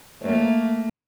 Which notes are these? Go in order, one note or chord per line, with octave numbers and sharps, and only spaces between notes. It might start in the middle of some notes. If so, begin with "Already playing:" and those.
A3 A#3